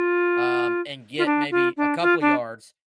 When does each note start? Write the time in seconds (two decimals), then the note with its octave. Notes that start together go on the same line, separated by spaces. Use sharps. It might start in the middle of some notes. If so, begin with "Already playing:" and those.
Already playing: F4
1.18 F4
1.26 D4
1.51 F4
1.77 D4
2.01 F4
2.21 D4